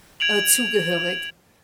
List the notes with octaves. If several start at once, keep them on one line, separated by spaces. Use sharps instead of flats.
G#6 D7 F7 F#7